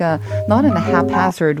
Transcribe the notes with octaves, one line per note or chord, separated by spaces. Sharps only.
G#2
G2 D#5
G#3 A3
E5 D#6 E6
C4 G4 G#4 C#5 F#5
F#5 G#5 A5 B5 C6 G6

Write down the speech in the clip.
uh, not in a haphazard